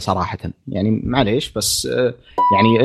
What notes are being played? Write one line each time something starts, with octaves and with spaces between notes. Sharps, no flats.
B5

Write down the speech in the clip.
صراحة يعني معليش بس آه، يعني